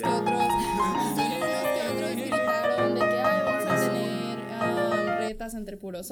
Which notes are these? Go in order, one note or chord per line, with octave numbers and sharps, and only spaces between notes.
A#2 F3 G#3 A#5
G#5
G#5
A#5
A#5
C6
D3 G#3 A#5
G#5
D#5
D5
A#2 G#3
D#5
D#5
D5
A#2 G#3 D5
D#5
D#5
D#5
C3 F3 G#3 D#5
A#2 F3 G#3 D#5
D5
D#5
F5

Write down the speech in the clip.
que otros, sí, unos que otros gritaron de que, ay, vamos a tener um, retas entre puros